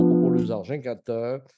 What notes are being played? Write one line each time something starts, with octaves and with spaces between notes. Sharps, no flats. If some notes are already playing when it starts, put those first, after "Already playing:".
Already playing: F3 B3 D4 F4